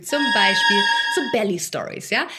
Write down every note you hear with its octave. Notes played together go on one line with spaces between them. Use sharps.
A#5 G#6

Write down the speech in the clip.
Zum Beispiel so Belly Stories, ja.